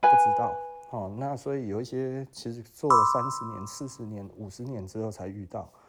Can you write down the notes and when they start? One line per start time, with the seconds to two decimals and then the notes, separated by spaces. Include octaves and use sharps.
0.03 B4 G#5
2.90 B5 C6 D6 E6